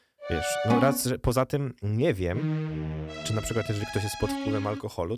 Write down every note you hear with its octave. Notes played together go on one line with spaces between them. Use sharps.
D5 F#5
B3 C#4
D#3
D#2
E5
G#5
C#4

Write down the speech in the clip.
wiesz, no raz, że poza tym nie wiem, czy na przykład jeżeli ktoś jest pod wpływem alkoholu,